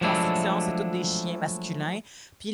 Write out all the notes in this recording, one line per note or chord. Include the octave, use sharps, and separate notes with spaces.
F3 F#3 G#3 A3 D4 E4